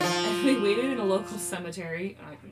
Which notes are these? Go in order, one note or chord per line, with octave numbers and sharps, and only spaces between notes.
F3 F4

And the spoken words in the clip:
and they waited in a local cemetery